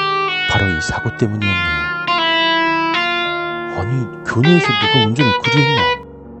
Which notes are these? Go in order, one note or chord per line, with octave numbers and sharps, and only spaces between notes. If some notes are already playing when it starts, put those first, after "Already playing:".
Already playing: G4
F#4
F4
F4
E4
F4
G4
G#4
A4
B4
A#4
A#4
B4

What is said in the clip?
바로 이 사고 때문이었네요. 아니, 교내에서 누가 운전을 그리 했나?